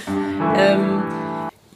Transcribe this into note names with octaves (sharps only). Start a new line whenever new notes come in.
G2
E3 A3 E4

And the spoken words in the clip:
ähm,